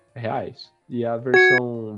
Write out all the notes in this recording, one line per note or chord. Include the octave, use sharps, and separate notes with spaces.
F#4 G#6 C#7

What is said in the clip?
Reais. E a versão